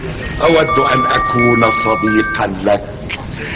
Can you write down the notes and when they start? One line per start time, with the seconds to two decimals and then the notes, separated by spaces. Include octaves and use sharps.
0.22 A#6
0.45 C#7
0.68 D6
0.92 D6
1.16 A#6
1.39 C#7
1.62 D6
1.85 D6
2.07 G6